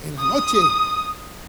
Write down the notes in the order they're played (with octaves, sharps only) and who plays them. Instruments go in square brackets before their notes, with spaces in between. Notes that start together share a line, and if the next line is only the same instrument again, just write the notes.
[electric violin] D#6